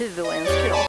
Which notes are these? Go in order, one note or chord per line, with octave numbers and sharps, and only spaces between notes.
D#5
E2 G4 C#5 D5
C#5 D5 G#5 A5 B5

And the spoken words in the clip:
huvud och ens kropp.